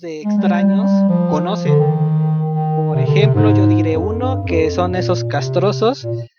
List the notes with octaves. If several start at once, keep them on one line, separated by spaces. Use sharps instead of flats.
G#3
G3
G3
G3
G3
F3
D3
D#3
D#3
C3
D3
C3
G#2
F2
G2
G2
F2
F2
G2
A#2
C3
A#2